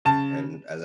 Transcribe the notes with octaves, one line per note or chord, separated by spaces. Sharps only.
C#3 A5